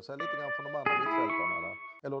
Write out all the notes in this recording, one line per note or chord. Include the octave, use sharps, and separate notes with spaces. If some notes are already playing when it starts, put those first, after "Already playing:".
D5
G#4
E4
C#6